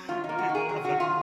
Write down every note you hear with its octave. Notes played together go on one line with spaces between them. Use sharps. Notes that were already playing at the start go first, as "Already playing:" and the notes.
Already playing: F#3
D#3 F4
D#4
A#3
F#4
D#3
G#4
F#3 G#4
F#4
D#3
F4